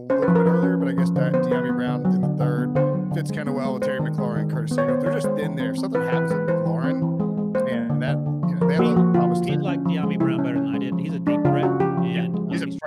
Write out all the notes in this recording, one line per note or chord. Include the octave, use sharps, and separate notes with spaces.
C#4 C5
B4
F3
A#4
F3 B4
C#4
C#4
F3
D3 C5
B3 C5
B3 B4
B3
D3
F#3
D3
D3
B3
D3 C5
F#3
D3
G#3
B3
G#3
G#3 C5
D#3
G#3
D#3
D#3
B3
C#5
B3 C5
D#3 C#5
G#3 C5
E3
C4
C4
E3 B4
E3 B4
G#3 B4
E3 C5
E3
C4
E3
G#3
G#3
A#3 C5
A#3
D3
D3
D3
F3
F3 A#4
A#3 F#4
F3 F#4
D3 F4
A#3
D3
C#4
F3
G#3
C#3 E4
C#4
C#4
G#3
F3
F3
G#3 D4
C#3 F4
C#4 F#4
F3 G4
F3
F3
G#3
C#4